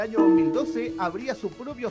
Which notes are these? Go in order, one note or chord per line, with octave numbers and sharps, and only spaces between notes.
D#4 E4 A#4 D#5